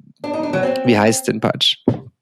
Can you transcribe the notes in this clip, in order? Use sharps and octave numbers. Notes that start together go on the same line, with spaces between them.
D4
D#4
D4
F#3
C4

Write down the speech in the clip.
wie heißt denn Patsch?